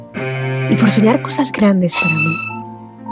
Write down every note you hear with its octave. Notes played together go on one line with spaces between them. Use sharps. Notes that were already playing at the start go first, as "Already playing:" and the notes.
C3
E6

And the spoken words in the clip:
y por soñar cosas grandes para mí,